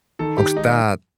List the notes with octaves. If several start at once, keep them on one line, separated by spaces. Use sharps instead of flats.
D#3 A4
G4
G#3 D#4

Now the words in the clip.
Onko tämä